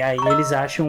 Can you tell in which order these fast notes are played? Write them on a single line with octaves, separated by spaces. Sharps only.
C#6 A#5 D#5 E6